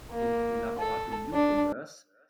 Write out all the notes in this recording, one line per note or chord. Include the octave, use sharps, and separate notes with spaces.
A#3
A4
D4